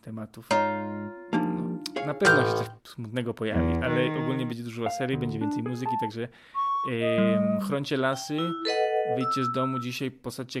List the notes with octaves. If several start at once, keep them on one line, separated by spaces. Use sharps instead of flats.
G#2 D#4 F4 C#5 A#5
F3 G3 A#3 D4 D#4
G#4 C#5 F5
A1 G5 F6 G6
E2
D#3
F5
D2
D4
G#4
A5
C#6
D#5
G3
G5
E4
A4 B4 D#5 F#5
E6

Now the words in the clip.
tematów. No, na pewno się coś smutnego pojawi, ale ogólnie będzie dużo serii, będzie więcej muzyki, także ym, chroncie lasy, wyjdźcie z domu dzisiaj, posadźcie